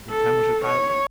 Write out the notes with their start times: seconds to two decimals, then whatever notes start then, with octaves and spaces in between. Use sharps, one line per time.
0.10 A4
0.65 C#5